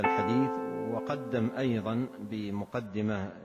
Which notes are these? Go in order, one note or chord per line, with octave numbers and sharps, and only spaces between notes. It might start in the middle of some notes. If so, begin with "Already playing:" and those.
C4 A4 F#5 A5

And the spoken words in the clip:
الحديث وقدم أيضا بمقدمة